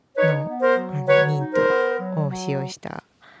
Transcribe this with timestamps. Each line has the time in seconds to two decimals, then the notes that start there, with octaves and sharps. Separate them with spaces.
0.16 D#4 B4 C#5
0.46 B3
0.61 A#4 C5
0.77 F#3
1.07 F#3 B4 C#5
1.38 D#4
1.53 A#4 C5
1.68 B3
1.99 F#3
2.29 F#3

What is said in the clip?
んのあのミントを使用した